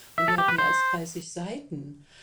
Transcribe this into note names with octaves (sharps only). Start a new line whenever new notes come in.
E5
A4
G4
B4
C5